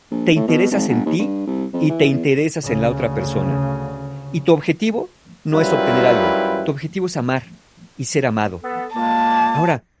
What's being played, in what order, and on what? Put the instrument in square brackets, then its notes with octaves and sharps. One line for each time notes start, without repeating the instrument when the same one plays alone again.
[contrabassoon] A#1
A2
B2
G#1
G1
D#2
G2
C2
F2
E3
E2
[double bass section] D2 C#3
[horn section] F#2 G3 E4 F4 B4 G5
[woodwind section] B3 A4
[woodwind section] A#2 G#3 A#3 [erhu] A5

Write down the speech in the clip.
te interesas en ti y te interesas en la otra persona. Y tu objetivo no es obtener algo, tu objetivo es amar y ser amado. Ahora,